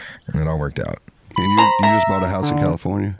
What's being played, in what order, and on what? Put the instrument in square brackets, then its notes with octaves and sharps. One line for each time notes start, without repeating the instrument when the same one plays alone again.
[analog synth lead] B5
[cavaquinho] C5 A#5
[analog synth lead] E5 [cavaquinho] A#5
[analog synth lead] D3